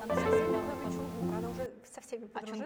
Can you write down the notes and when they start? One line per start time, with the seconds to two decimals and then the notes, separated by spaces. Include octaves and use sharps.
0.10 F2 D5
0.17 C5
0.26 A4
0.33 C5
0.46 F3 C4
0.84 F2
1.21 F3 C4